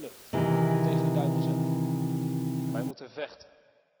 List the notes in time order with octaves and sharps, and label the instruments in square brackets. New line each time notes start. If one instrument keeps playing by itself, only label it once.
[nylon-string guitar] C3 D#3 E3 G#4